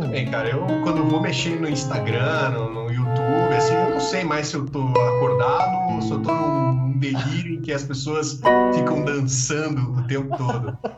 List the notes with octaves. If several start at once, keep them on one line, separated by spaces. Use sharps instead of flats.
E5
C#4
C#3
D#4
D#3
D6
C#5
G#4
C4
G#3
G#4
A#4
A4 F5
B4
F#5
A2
E4
G3 B3 F#4 D#5 B5